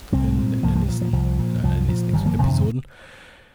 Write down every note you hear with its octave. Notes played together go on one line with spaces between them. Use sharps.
C2 G3 C4
A#2
C2 F3 A#3
F3 A#3
A#2 F3
F3
C2 F3
A#2
C2 F3
A#2 F3
G1 D#3 G3
F3 A#3
F2 C3 D#3
D#3